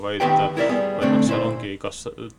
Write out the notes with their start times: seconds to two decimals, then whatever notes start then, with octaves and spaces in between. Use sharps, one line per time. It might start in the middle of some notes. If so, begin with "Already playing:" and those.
0.20 D#3 B3 G4 B4 E5 G5
0.57 E4 A#4 D5 E5
0.69 G3 B3 G#4
1.01 D3 A3 C4 D4
1.27 A#2 E4 C5